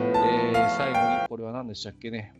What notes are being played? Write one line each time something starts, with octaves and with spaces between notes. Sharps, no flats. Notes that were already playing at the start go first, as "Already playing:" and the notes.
Already playing: A2 F3 B3
A5
F5
G5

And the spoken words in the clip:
えー最後に、これは何でしたっけね。